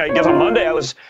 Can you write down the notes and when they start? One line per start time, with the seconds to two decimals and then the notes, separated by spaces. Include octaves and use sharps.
0.09 C#5
0.15 E4
0.21 D#4
0.27 F4